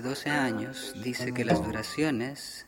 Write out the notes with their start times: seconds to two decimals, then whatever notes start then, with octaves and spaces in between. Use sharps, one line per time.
0.30 C4 F#6
1.19 B2
1.50 D#2 F3 D#4 A#5
1.75 D6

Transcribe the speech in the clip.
12 años dice que las duraciones